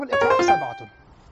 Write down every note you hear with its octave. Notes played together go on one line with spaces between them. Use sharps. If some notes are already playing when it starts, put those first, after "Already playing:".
C#5
A#4
C5
F4
G5